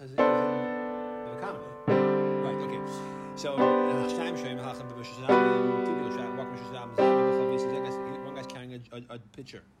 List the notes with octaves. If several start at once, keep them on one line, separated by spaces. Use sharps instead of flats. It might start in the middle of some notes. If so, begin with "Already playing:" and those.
B3 D4 A4 C5
D3 G3 C4
B3 D4 G4 C5
G3 B3 F#4 B4
G3 C4 G4